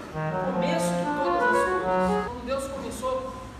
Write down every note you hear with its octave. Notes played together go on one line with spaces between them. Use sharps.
D#3
F#3
F3
F3
D4
F4
B4
C#5
F#4
F#3
G#4